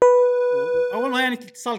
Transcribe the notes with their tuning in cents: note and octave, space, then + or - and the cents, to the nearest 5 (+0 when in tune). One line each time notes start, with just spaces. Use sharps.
B4 -5